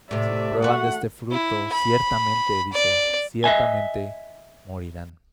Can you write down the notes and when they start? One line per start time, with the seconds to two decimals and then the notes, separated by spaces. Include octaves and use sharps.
0.11 A2 C3 D5 E5
0.62 A3 F#4 F#5
1.31 E4
1.72 B5
2.72 D5
3.44 D#5 E5 G#5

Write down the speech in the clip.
si prueban de este fruto, ciertamente, dice, ciertamente morirán.